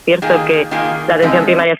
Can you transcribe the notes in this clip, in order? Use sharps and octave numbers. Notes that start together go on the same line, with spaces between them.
D#3 A#3 F4 G#4
D#3 A#3 F4 G#4
F3 G#3 C4 D#4